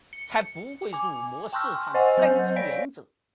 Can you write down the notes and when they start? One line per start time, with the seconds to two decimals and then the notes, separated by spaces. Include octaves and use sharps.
0.13 C#7
0.93 G#5 D6
1.53 G5 A5 C6 C#6 E6 F6
1.94 C5 D#5 F#5 G#5
2.17 F#3 C5 G6
2.56 C#5 D5 F5 D7